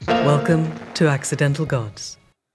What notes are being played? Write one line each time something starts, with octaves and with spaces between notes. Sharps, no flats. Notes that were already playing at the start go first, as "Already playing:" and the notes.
F3 A3 A#3 E5 F5